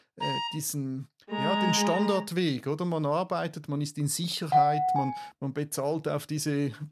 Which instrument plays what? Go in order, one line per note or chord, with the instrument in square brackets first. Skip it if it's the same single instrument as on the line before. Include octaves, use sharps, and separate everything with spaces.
[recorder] A#5
[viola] G#3 A#5
[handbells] F#5
G#5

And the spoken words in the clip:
äh, diesen, ja, den Standardweg, oder? Man arbeitet, man ist in Sicherheit, man, man bezahlt auf diese